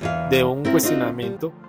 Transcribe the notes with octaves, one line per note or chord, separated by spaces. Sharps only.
E2 E3 F5
C4 E4 A#4
C4 D4 D#4 F4 F#4 C5
G3